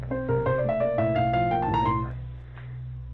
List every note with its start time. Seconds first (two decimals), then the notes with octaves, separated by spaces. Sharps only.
0.10 C4 C5
0.29 C3 A#4
0.46 C3 C5
0.58 D5
0.64 A3
0.69 E5
0.80 A#3 D5
0.98 A2 E5
1.16 A2 F5
1.33 F3 F5
1.51 A#3 G5
1.62 A5
1.68 A2
1.74 A#5
1.85 A2 C6